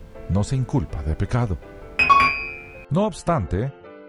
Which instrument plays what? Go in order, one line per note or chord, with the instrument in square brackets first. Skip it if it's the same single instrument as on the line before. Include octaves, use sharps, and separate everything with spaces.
[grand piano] D#7
C#6
D7